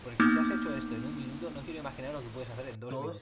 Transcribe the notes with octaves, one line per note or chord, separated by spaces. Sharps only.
A#3 B3 D#4 D6 F6 G6